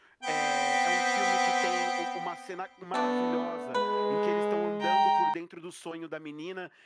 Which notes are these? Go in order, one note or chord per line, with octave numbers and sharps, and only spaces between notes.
B3 C4 G5
A3 B3 D4
G#3 B4
G5 A#5